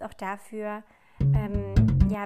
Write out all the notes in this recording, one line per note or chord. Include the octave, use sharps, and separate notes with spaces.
C#3
A3
G2
A2
F1
G3